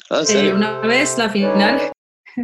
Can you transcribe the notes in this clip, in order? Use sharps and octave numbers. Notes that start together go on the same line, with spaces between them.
C3 A4 C5
D3 C#4 D#4 B4 C#5 D5